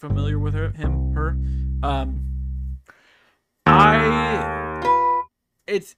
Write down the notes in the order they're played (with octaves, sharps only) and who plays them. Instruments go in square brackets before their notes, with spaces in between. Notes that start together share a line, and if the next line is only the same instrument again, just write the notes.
[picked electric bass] G1
C2
[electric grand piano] D#2 E6 [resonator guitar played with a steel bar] G#3 A3
[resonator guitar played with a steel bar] F4 B4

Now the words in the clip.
familiar with her, him, her. Um, I, it's,